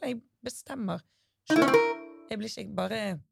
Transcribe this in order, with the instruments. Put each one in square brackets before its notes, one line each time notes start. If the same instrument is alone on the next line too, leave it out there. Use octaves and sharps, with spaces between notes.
[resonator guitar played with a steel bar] D#4
E4
C#4
C4
A#4